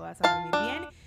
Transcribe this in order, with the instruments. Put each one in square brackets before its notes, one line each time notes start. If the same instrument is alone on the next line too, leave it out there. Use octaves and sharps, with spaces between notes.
[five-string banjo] F4 F5 A5
D4